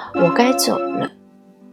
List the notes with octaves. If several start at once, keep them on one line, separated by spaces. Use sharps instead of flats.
C#4 F4 E6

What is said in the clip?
我该走了，